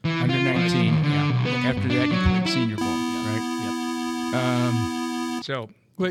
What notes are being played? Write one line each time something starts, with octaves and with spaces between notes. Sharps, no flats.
E3
F4
F3
D#2
D3
B1
B3
G2
D4
F#3
E4
B3 E4